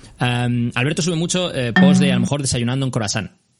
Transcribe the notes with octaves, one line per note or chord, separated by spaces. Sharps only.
F#3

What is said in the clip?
Alberto sube mucho eh, post de a lo mejor desayunando en croissant.